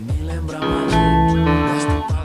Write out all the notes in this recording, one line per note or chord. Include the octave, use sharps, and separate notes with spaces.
C#2 D#3
E3 A3
D3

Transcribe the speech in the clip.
me lembra malê, gosto pra